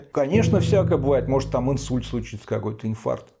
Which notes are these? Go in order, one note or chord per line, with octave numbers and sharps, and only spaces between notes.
F#2 A#2 E3
G#1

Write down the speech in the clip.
Конечно, всякое бывает. Может, там инсульт случится, какой-то инфаркт.